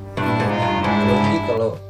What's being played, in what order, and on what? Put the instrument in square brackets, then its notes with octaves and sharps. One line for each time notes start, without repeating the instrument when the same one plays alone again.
[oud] G2 [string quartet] D4 E4
[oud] G#2
[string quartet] D#4 F4
[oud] G2
[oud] G#2 [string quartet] D4 E4